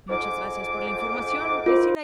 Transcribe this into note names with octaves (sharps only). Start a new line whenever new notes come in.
F2 G#2 D6
F4 A#4 C5